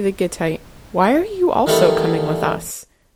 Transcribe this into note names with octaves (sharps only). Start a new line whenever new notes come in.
D#3 E3 G3 A3 B3 D4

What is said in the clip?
the Gittite, Why are you also coming with us?